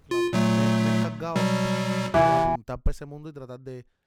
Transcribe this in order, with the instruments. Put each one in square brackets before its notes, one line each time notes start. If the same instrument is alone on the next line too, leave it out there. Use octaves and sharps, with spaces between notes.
[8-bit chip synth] F4
A#2 F#3 A3
B2 F#3 G3
[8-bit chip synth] D#2 C3 [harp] E3